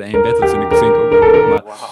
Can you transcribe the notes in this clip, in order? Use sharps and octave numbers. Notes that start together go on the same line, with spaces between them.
A#4
G4
A#4
A#4
A4
A#4